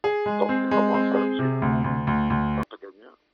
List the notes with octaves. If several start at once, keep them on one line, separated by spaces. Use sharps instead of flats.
G#4
G#3
C4
G#3
C4
G#4
C3
D2
D2
D2
D2